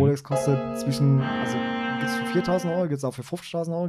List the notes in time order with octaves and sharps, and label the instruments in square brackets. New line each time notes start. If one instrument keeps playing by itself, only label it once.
[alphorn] A#3 [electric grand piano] G#4 E5 G#5 [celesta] C5
[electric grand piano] F2 G#2 [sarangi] C4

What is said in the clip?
Rolex kostet zwischen, also gibt es für 4.000 Euro, gibt es auch für 50.000 Euro,